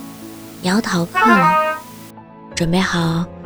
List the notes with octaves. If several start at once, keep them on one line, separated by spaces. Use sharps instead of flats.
F#4
A4
F4
C4
D#4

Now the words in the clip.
：“你要逃课了，准备好